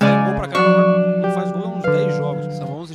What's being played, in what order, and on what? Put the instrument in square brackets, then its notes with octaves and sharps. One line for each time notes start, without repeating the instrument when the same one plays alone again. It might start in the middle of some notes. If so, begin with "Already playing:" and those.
[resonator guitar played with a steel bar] C#3 [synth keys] G#3 D5 G#5
[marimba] F3 F#3 F#4 [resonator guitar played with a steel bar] D4 [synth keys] C#6
[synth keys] G4
[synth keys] D3 F5 [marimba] B4